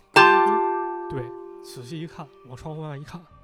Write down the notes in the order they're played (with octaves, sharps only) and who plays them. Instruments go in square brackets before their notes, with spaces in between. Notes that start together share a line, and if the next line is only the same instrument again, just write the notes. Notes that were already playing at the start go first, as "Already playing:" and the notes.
[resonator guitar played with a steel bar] F4 G4 A5